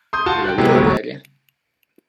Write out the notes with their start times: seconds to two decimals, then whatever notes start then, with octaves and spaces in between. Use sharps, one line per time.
0.13 C6 D#6 G6
0.26 F4 F#4 A5 C6
0.44 G5 F#6
0.58 C3 F#3 G#3 A#3 B3 G4
0.75 G1 D2 G#2 F#3